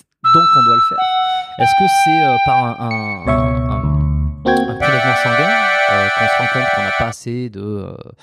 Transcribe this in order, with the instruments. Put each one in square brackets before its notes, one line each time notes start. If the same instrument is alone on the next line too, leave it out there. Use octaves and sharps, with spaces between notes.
[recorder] E6
F#5
G5
[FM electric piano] C#7
C#2 B2 C#5 E5 C#6
D2
A#3 C4 F#4 G5 G#6
[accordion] D5 E5 F#5 G5